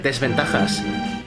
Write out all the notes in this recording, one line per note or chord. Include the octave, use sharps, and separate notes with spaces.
G#2 E3 A#3 G5
G2 D#3 G#3
G#2 G3 A#3 G5